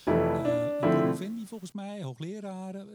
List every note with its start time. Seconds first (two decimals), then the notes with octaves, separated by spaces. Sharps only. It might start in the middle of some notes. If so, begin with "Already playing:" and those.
0.07 F1 F2 E3 A3 E4
0.45 D4
0.83 D3 F3 A3 C4 E4